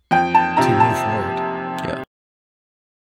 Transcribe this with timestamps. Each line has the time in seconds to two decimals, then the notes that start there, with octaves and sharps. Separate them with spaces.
0.11 F2 G5
0.34 A5
0.57 C3 F3 A#5
0.80 A5